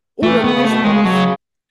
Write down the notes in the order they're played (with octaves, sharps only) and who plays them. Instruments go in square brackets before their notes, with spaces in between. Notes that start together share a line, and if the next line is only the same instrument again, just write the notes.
[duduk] E3 [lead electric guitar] A3
[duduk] D#3
[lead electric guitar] B3
[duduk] C#3
[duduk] B2 [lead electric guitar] A3
[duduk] D#3 [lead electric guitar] G#3
[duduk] C#3
[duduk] B2 [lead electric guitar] F#3
[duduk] C#3